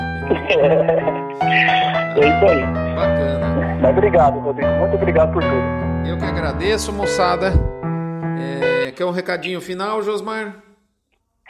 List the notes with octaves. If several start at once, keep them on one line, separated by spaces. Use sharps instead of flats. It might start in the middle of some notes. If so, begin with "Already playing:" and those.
Already playing: E2 G5
C#3
E3
C#3
E3 F#5
F#5
E3
E5
E2 F5
E5
E2
D#5
E2 D5
E2
B2
B2
E2 D5
E2
B2 C#5
E2
D2
D2
D2 B4
C3
E3
E3
B4